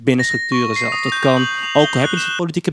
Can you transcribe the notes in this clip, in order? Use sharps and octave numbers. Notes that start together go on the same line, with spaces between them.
A#6
C#6
C7
D#6
G6
F#7
F7
G7
F#6
E7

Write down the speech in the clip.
binnen structuren zelf. Dat kan, ook heb je niet politieke